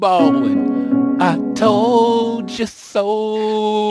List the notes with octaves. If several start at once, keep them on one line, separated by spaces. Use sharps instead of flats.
B2 C#4
G#3 B3
B2 C#4
G#3 B3
B2